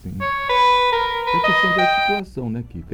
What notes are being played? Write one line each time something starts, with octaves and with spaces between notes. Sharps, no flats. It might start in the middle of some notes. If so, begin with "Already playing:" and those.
C#5
B4
A#4
B4
D#5
G5